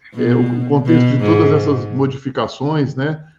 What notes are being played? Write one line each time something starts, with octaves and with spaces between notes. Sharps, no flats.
B2
B2
G#2